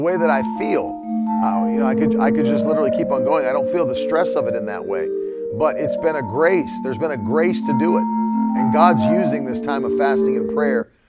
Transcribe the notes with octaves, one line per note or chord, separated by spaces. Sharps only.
A3 A#5
F4 A5
D#4 F5
D#4
A3
A3 A5
G5
A3 F5
A#4
C4
A#4
A3 A4
D#4 A#4
G3 D5
D#5
A#3 D#5
D5
G3 C5
D#4
A#3
D4
A#3
A4
F4 A#4
C5
G3 D5
A#3 A4
A4
G3 G4
G4
D#4 A4
G3 A#4
A#3 C5
D#5
G3 D5
F4 A#5
G3 A5
A#3
G3
F4
A3
C4
A3 A#5
F4
A3
C4
G5
A3 A5
A5
F4 G5
D#5
A#3 F5
D4
A#3 A4
F4 G4
A3 G4
G4
D4 A4
A#4
A3 A#4